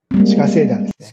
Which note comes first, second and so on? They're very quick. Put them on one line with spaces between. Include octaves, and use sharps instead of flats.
C4 G3 A#3 G#3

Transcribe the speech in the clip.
鹿星団ですね。